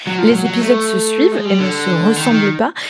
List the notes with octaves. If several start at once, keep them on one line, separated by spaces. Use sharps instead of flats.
F#3
F3
F#3
F#3
A3
G#3
G3
D3
D#3
D#3